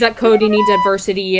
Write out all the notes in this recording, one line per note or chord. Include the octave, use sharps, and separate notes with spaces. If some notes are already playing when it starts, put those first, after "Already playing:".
F#4
F#5
G#4
D#5
B5